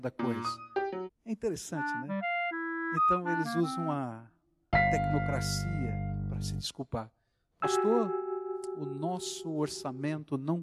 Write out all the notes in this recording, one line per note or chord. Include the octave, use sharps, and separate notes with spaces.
A#2
D#6
G4
F#3
D4
G3
F5
E4
D#6
D4
A#3
C4
G1 F5 B6
F#4 G4 G#5 E6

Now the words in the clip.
da coisa. É interessante, né? Então eles usam a tecnocracia para se desculpar. Pastor, o nosso orçamento não